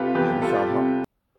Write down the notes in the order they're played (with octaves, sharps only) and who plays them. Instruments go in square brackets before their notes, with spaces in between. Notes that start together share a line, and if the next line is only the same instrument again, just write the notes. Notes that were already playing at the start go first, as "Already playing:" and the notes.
Already playing: [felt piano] C3 G3 [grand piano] F4 G4 A4 B4
[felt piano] E2 [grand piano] G4 B4
[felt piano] G3 [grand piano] F4 A4
[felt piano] C3